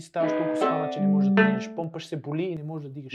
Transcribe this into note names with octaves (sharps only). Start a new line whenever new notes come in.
D#4 G#4 B4
C4 A4 D5 E5 F#5
G3
A3